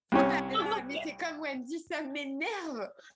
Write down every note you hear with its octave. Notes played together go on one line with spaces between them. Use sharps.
C2 C3 C#4